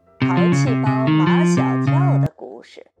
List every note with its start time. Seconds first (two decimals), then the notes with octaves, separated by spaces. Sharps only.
0.22 C3
0.37 F3
0.52 C#3
0.67 C3
0.87 C3
1.07 D#3
1.27 F3
1.57 C3
1.87 C#3